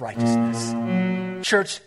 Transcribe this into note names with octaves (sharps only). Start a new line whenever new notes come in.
A#2
A#2
F#3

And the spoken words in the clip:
righteousness. Church,